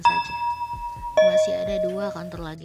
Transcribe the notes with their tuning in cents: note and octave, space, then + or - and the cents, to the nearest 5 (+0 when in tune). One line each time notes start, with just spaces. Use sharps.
A#5 +40
D#5 +5